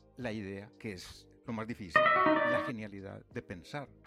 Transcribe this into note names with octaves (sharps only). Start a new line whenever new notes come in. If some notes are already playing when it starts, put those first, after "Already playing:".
D#5
E5
F#4
D#4
D5